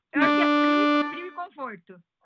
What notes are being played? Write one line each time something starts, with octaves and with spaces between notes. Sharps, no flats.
D4